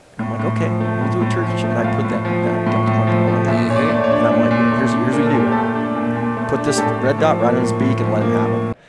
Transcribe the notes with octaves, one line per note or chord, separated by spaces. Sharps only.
A2
A2
F3
A3
A2
A2
F3
A3
A2 F5
A2
F3
A3
A2
A2
F3
A3
A#2 E5
A#2 C#5
D5
A3
C#5
D4
A#2
A#2
A3
D4
A#2 A#4
A4
A#2
G4
A3 A4
D4
A#2
A#2
A3
D4
G4
A2 A4
A2
F3
A#3
A2
A2
F3
A#3
A2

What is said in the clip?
I'm like, okay, we'll do a turkey shot. And I put that, that Delta Point Pro on there, Mm-hmm. and I'm like, here's here's what you do, babe. Put this red dot right on his beak and let him have it.